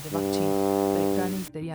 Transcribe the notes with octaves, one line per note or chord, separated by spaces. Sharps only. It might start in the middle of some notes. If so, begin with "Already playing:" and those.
G2